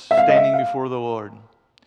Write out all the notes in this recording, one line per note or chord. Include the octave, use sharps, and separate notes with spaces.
E5
F5
D#5
E5
F5